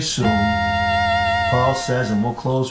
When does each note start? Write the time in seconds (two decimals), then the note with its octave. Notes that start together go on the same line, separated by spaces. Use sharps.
0.23 E2 G2 G#3 F5 A#5